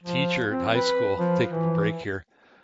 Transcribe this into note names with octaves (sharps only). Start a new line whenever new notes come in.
F3
C4
B4
F3
E3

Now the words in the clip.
teacher in high school. Take a break here.